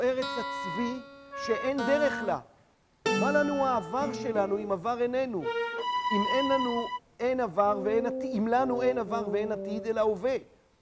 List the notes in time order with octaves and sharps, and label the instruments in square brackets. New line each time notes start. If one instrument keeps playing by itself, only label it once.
[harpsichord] C#4 [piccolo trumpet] B5
[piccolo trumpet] C#5
[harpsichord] A#3 [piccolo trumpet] F#6
[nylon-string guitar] G3 B3 [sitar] A4
[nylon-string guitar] B2 A3 A#3
D#4 F4
[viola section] A#4
B5
[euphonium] C4
C3
G#3
G3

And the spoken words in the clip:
ארץ הצבי שאין דרך לה? מה לנו העבר שלנו אם עבר איננו? אם אין לנו, אין עבר ואין עתיד, אם לנו אין עבר ואין עתיד, אלא הווה.